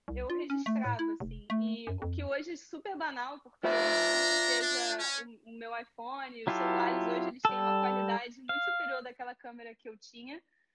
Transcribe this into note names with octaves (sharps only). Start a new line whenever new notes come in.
C2
F4
C#4
A3
A2
E4
F1
A3
F#2
F2
D4 F4 C5 D5 E5 A#5
D4
C#4
F#3 E4 F4 G4 A4
G3 A4
F5